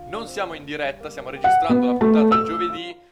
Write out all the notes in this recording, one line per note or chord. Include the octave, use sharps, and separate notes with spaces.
F#5
B3
A3
E6